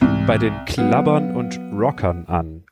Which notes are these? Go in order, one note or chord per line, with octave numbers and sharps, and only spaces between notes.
C2 G#2 E3
F#3 B3 F5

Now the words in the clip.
bei den Klappern und Rockern an.